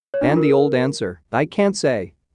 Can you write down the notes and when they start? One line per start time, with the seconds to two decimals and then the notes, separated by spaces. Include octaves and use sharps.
0.14 C#5
0.21 D4
0.29 F4
0.36 A#4